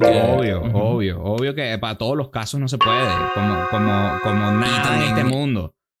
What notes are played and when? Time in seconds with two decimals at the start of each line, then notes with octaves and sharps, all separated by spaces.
0.01 E4 A#4 C5 D5 F5
2.81 F#4 C5 C#6 D#6 F7